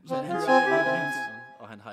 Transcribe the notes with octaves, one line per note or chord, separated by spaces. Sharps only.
C4
F4 G#4
C4 G#5
E4 G4
C4